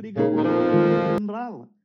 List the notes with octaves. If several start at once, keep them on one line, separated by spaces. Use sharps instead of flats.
A#2 C#3 A#3 D#4 A#4
D#2 D#3
F2 F3
D#3 G#3 F4 A#4